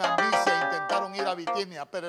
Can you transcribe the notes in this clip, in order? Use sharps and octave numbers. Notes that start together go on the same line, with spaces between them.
C#3 G#3 G#4
G3 G4
F3 G3 A#3 G4
G3 G4
C#3
F3 A#3
C#3
F3 A#3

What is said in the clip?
a Misia intentaron ir a Bitinia, pero